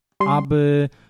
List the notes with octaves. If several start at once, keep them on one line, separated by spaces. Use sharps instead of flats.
G3 C6